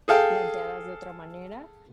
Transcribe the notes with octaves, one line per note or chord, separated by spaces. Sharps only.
G#4 A4 F5 G5